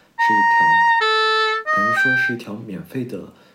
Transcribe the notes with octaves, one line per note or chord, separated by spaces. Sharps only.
A#5
A4
D#5
G5